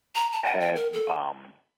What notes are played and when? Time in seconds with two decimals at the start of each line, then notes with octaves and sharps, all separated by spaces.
0.15 A#5
0.32 A5
0.45 F#5
0.60 G5
0.76 A#4
0.93 A4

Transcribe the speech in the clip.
had um,